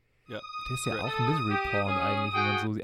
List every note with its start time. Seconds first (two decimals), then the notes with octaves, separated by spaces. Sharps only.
0.24 D#6
1.05 A4
1.50 G4
1.86 C#4 G#4
2.33 F#4 G#4 G5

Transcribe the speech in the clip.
ja. Der ist ja Gra auch Misery Porn eigentlich, wenn man so sieht.